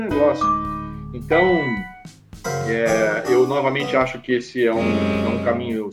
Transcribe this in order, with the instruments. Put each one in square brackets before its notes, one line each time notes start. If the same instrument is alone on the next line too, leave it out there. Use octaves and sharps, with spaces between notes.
[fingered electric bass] F2 C3 D4 [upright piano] D#4 B4
[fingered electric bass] D1 G#3 [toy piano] D6
[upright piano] F#5 [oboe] B5
[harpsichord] F#2 C#3 F#3 A#4 C5 B5
D#3 F3 G#4 G5 D6 D#6
D4 F#4 G#4
C2 B3
[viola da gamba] F#2 C3 G#3